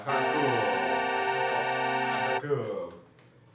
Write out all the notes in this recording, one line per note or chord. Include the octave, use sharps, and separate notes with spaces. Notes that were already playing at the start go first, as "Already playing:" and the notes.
C3 A#3 F#5 G5 A5 A#5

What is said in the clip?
Jacob. Al Jacob. A Jacob.